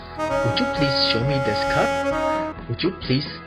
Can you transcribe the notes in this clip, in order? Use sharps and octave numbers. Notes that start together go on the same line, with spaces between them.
D#4
C#4
C#4
C#4
C#4
D#4